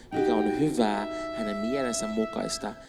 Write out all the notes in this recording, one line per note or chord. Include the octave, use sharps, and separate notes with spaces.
D#4 F#4 G4 G5
E5